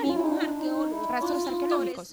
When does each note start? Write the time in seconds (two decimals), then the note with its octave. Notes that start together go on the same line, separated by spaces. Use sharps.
0.01 C#4
0.10 F4
0.17 E4
0.24 D#4
0.32 D4
0.61 D#4
0.92 E4
1.22 F4
1.51 F4